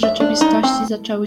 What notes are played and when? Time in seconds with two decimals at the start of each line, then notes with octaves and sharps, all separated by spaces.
0.03 E5
0.20 D4
0.41 D#4
0.63 C4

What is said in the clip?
rzeczywistości zaczęły